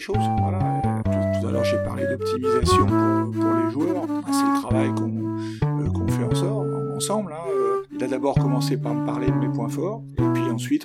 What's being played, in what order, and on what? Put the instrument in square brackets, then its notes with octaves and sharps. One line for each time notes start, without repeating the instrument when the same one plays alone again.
[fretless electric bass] A2 [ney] G5
[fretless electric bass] G2
[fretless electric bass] C#3 [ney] G5
[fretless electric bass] A2
[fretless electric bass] G2 [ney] E5
[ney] D5
C#5
A4
A4
[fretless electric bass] E2
[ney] F#4
[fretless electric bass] F#2
G2
[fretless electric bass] A2 [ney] E4
[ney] E4
D4
E4
D4
E4
D4
C#4
[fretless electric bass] A2 [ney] E4
[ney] E4
[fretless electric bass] D3 [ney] D4
[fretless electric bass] F#2
[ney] E4
[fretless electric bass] B2
[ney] A4
[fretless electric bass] C#3
[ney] A4
G4
D4
[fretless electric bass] D3 [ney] C#4
[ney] D4
[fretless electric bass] C#3
[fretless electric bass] B2 [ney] E4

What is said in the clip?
choses voilà tout, tout à l'heure j'ai parlé d'optimisation pour pour les joueurs bah, c'est le travail qu'on qu'on fait ensemble ensemble hein. il a d'abord commencé par me parler de mes points forts et puis ensuite